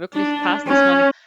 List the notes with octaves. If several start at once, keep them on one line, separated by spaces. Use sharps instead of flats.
D4
C#4